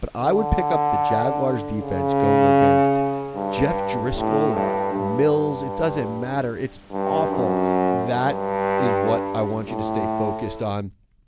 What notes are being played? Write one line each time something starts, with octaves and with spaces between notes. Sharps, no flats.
D3
C#3
G2
A2
G2
G2
G2
F#2
G2
A2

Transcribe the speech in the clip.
But I would pick up the Jaguars defense going against Jeff Driskel or Mills. It doesn't matter. It's awful. That is what I want you to stay focused on.